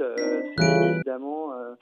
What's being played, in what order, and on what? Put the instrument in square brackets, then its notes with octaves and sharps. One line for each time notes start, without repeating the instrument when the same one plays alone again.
[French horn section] C4 D4 D#4 [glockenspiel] B6
[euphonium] C#3 [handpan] E3 G3 [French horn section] A3 F4 [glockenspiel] F#6 D7